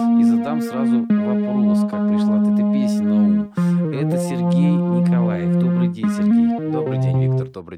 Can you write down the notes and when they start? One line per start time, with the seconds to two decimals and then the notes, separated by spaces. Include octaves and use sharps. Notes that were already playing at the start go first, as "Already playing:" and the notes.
Already playing: A#3
1.10 G#3
1.93 G#3
3.57 F3
3.85 D#3
3.92 C#3
4.00 D#3
4.12 F3
6.03 G#3
6.31 A#3
6.58 D#3
6.86 C3
7.14 C3